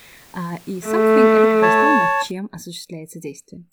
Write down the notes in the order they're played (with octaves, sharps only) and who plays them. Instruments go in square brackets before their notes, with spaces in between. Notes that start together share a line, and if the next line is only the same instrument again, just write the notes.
[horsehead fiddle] A3
[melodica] C#5 A5